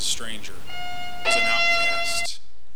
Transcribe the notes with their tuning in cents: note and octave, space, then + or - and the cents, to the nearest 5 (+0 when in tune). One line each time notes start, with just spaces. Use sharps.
F5 +40
F5 -35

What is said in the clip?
stranger, was an outcast.